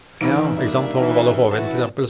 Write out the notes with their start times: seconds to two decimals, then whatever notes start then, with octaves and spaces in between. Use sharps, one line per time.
0.21 A1 E3 D#4 F5 B5 E6 D7
0.57 G3 A#3 D4 E5
0.97 E3 C#4 D#4 B4 E5
1.51 E3 E4 F#4 A5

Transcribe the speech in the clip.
ja. Ikke sant? På Valle Hovin f.eks.